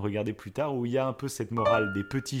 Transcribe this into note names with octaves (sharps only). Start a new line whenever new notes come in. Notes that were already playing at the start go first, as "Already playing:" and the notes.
C#6
D5
F6